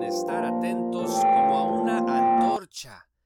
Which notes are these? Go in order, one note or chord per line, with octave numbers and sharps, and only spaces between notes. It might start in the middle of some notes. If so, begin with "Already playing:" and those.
Already playing: G2 A#2 F3 C5
A#2 F3 A#4
A2 E3 A4
G4
A4
F4
A#2 F3 F4
F4
C4
A#3
A#2 F3 A#3